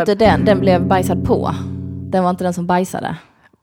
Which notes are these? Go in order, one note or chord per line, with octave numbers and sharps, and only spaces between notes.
F#2 C3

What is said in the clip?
inte den, den blev bajsad på. Den var inte den som bajsade.